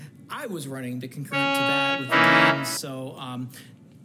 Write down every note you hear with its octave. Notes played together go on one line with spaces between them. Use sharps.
C#4 C#5
E3 A#3 C#4 D#4 E4